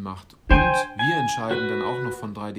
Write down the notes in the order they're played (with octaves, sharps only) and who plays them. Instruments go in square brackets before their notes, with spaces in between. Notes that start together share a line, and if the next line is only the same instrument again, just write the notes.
[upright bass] D4 [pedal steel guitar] C5 G5 G#5
[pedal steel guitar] G#5
F#4 B4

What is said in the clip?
macht. Und wir entscheiden dann auch noch von 3D